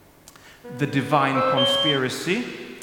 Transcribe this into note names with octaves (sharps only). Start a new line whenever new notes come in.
B3
C5 E6
C#5 G7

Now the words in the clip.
The Divine Conspiracy,